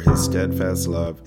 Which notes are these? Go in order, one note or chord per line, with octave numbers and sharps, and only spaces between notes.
F2 C3 E3 B3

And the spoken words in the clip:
his steadfast love